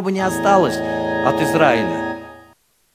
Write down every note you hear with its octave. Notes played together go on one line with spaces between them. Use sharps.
E2 A2 D#5 G#5 A#5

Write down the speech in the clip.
бы не осталось от Израиля.